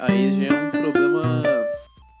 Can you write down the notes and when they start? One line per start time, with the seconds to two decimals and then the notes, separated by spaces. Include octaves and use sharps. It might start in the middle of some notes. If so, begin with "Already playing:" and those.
0.09 G3
0.50 D4
0.74 D4
0.95 F4
1.24 B2
1.45 D5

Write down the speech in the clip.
Aí já é um problema